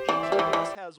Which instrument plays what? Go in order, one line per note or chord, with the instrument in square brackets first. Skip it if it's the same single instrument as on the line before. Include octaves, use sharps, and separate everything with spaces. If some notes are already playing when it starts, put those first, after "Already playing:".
Already playing: [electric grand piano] G4 C5
[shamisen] E3 [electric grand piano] D5
[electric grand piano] E5
[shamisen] G3
[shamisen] E3 [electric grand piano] G5
[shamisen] E3